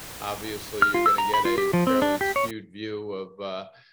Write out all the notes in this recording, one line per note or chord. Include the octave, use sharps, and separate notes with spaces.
F6
F4
E6
A#5
B5
F4
G4
F3
C4
D4
G4
C#5